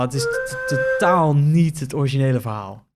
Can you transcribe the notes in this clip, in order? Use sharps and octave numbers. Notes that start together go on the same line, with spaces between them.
A#4
C5
C5